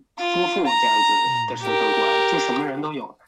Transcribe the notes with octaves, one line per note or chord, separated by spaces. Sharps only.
F4
A#5
G4 A#4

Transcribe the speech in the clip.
夫妇这样子的身份过来，就什么人都有。